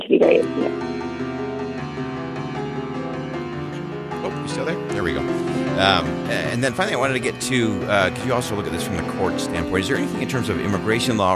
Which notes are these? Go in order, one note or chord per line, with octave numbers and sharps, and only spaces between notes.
E2 E4
C3
G#3 F4
E2
E2
C3
G#3
E2
D2
C3
E3
D2
D2 G#4
C3
E3 C4
D2
E2 F4
D3
F3
G#3
E2 G#4
D3
F3 B4
G#3
D2 F4
C3
F4
F3 E4
D2
C4
D2 D4
C3
F3
D2
B1
B2
G#3
B1
B1
B2
G#3 B3
B1
F1 B3
F2
E3
G#3
B3
F1 A3
F2
B3
E3
D4
C4
G#3
E2 D4
C3
F3
E2
E2
C3
F3
E2
C4